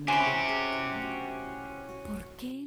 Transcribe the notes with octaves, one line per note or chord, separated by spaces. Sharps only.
C#4 F#4 G4 C5 G#5 B5